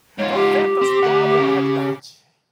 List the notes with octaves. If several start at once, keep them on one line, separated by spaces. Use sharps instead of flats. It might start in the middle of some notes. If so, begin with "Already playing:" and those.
G#2 F4 C#5
G4
C4
D2 F#5
C#3